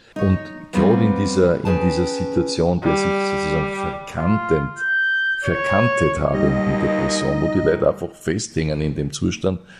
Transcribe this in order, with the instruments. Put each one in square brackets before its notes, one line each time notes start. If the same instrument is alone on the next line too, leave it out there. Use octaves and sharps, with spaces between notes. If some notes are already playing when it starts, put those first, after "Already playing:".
[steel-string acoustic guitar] D#4 C#5
F#3 G3 B3 C4 F4 B4
C#4 E4 G#4 B4 G5 A5
[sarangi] G3
[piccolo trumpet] F4
G6
C#5
[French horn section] D#2 B2 D#3 [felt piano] G3 [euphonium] D#4 [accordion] D#5